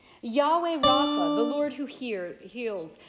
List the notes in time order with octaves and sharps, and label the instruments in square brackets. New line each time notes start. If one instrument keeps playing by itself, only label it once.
[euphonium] D4 [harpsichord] D5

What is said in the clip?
Yahweh Rapha, the Lord who hear, heals.